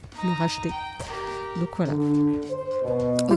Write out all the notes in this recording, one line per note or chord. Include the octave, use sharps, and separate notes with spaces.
D#4 A#5
G5
G4 A#4
D3
C5
B2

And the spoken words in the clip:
le racheter. Donc voilà. Le